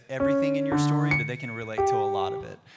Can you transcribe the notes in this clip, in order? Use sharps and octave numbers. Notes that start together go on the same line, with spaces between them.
C#4
D3
C#7
G4